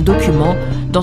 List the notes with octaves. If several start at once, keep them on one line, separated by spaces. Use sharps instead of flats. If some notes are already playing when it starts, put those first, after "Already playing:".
F3 A3 D#4 A#4
A#4
C5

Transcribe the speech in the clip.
document dans